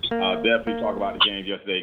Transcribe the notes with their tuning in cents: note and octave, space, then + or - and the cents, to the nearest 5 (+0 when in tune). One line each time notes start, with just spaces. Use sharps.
A#3 -10
A#3 -15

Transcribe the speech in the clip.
uh, definitely talk about the game yesterday.